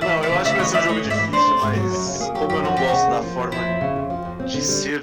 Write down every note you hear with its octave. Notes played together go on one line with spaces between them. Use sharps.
E3 D5 E5
D2
D5 E5
C#3
D2 D5 E5
E3 C#5 D#5
D2 D5 E5
A3 C#5 D#5
G#2
D5 E5
E3
D4 C5 D5
A3
G#2
F#3
F#2
C#3
A#3 G#4
F#3 G4
F#2 G4
F3 F#4
D#2 G4
F#4
C#3
A#3
F3
D#2
F3 E4
F2
C#3
F2
F3
F2
C4
D3
G3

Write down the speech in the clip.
não, eu acho que vai ser um jogo difícil, mas como eu não gosto da forma de ser